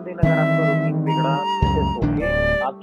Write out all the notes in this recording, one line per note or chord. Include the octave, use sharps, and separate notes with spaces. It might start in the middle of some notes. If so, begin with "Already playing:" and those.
D#3 E3 C4 E5
A#5
C#2 F#2
A#1 D#3 D4
D1 D5